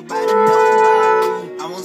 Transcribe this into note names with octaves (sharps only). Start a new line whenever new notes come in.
A4 B4